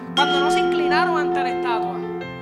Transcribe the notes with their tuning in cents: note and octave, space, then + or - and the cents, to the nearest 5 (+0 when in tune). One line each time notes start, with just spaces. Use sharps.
F4 +0 G#4 +30 F#5 -20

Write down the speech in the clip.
cuando no se inclinaron ante la estatua.